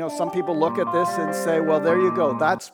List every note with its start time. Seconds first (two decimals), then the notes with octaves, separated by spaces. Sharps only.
0.07 D4
0.27 G4
0.47 G3
0.67 A#2
0.87 F4
1.07 G3
1.28 C4
1.48 G3
1.67 D4
1.88 A#2
2.08 G#3
2.29 A#2